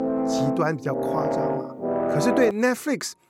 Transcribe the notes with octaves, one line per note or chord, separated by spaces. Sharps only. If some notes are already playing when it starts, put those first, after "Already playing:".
Already playing: E3 A3 C4
C3 D#3 G3 A#3 C#4
E2 B2 G3 B3 E4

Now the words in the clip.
极端、比较夸张啊。可是对 Netflix